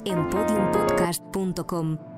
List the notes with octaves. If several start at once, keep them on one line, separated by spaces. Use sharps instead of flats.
D#4
F2 F4
D#4
C#3 F3 A#3 F4
G#4
C#5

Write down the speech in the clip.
en podiumpodcast.com